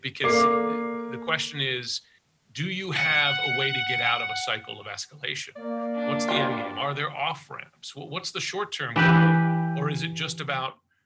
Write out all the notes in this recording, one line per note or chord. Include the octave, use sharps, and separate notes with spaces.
A#3 A4 D5 D6 C7
F#5
A#3 D5
D4
G3 F4
E3 G4 B4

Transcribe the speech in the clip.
Because the question is, do you have a way to get out of a cycle of escalation? What's the end game? Are there off ramps? What's the short term goal, or is it just about